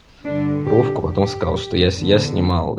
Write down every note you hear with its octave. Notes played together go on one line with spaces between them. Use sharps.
G2 D3 D4
G4
G4
E2 D3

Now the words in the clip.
бровку, потом сказал, что я, я снимал.